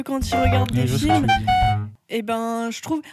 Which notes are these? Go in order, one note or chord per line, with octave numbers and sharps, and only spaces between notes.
F2
F#2 F5
F#2
G2
G#2
A2
G2
G#2 F#5
A2
G5
F2
F#2 F#5
A2
G#2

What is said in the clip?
quand il regarde Ouais, des films. Et ben, je trouve.